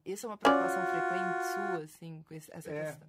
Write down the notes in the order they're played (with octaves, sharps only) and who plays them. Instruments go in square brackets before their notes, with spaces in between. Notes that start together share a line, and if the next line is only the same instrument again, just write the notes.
[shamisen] C#4 D5 [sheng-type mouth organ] F4 F#4